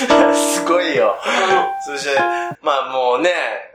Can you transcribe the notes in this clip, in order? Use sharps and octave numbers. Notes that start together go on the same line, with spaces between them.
D4 E4 A#4
G5
F4 G#5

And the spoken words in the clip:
すごいよ。そして、まあもうね、